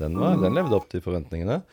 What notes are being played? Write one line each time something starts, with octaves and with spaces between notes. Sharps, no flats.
F#2 D#3 G3 D6
C#6
C#6
G#5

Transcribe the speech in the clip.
Den, var, den levde opp til forventningene.